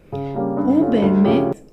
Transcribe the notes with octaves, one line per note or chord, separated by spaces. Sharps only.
C#3
G3 A#3 C#4 G4
G2
D3 G3 C#4 F4
D2
C#3 F3 C#4 G4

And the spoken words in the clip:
הוא באמת